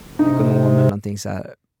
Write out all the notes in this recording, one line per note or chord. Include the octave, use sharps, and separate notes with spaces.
C3 D#4